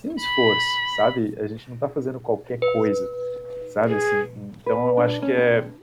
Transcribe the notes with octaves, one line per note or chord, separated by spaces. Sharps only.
B5
B4
G#4
B4
D4
C#4
C4